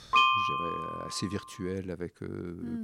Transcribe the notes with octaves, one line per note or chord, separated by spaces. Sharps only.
C6 D6 D#7 G7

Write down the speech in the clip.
je dirais, assez virtuels, avec euh, Mm.